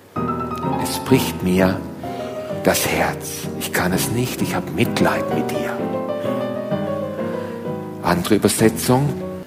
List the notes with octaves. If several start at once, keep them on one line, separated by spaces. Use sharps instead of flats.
E2 B2 G3 A#3 D#6
E6
E6
D#6
F2 C#3 F#3 A3 C4 A#5
G#5
A5
A5
E2 C3 F3 A#3 A#5
A5
F2 C#3 E3 G#3 B3
B2 G3 C4 F5
D#5
D#5
G2 D#3 G3 D5
C5
A#4
F2 D3 G3 A#4
F#2 D#3 G3 A#3
C#2 C#3 E3 G3
F#2 C#3 F3
G#2 D#3 G3 B3
C5
C#5
B2 G3 A#3 F#5
D5
G#2 F3 A3 C4
C5
D5
B2 G#3 C4 C#5
D5
D#5
G2 D#3 G#3 D5
C#5
C5
G#2 F3 A#3 C5
B4
A#4
G#2 D#3 F#3 B4
C2 B2 F#3 B3
E2 C3 F3
F#2 D#3 F#3
C#5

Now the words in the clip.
es bricht mir das Herz. Ich kann es nicht, ich habe Mitleid mit dir. Andere Übersetzung,